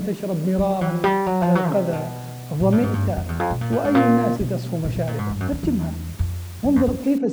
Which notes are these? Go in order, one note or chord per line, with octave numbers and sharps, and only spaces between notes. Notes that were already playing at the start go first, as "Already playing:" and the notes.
Already playing: F#3
F#3
E3
G3
F#3
F3
F#3
C3
B2
A#2
A2
G#2
G2
F2
F2
E2
F2
B2
A#2
A2
G#2
A#2
B2
A#2
B2
A#2
G#2
G2
F#2
E2
E2
F2
G2
F2
F2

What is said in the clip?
تشرب مرارا على القذى ظمئت وأي الناس تصفو مشاربه؟ ترجمها. انظر كيف